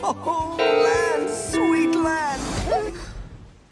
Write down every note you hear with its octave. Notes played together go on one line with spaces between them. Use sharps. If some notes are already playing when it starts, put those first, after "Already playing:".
A4 A#4 C5 E5 F#5 G5
E4 G4